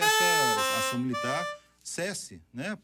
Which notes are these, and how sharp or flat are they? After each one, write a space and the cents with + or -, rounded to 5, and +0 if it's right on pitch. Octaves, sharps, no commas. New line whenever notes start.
A4 -15
C4 +10
D5 +5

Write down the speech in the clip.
essa ação militar cesse, né?